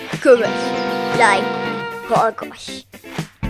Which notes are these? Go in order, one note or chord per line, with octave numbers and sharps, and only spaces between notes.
C#2 G3 B3 F4 A#4